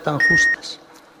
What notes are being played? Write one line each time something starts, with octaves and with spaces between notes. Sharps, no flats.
A#6